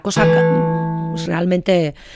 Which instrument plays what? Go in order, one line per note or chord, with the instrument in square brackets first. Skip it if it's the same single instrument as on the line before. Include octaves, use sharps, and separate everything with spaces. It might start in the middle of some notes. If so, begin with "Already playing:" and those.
[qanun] E3 A3 E4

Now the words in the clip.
cosa realmente